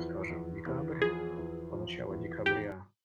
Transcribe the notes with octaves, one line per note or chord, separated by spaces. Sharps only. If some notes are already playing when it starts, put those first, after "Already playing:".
Already playing: E2 F3
E2
E2
F3 G#4
E2
F3
E2
D#3 G4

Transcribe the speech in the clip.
скажем, декабрь, по началу декабря,